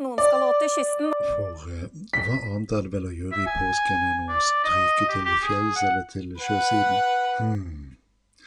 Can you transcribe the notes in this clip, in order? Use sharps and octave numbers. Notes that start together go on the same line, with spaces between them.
D5
B6
E5
G#5
D5
D#5
G4
G4
G#4
F#5
B4 F#5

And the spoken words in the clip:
Noen skal òg til kysten. For uh, hva annet er det vel å gjøre i påsken enn å stryke til fjells eller til sjøsiden? Hm,